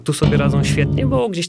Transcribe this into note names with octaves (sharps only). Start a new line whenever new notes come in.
G1 C#2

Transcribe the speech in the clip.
tu sobie radzą świetnie, bo gdzieś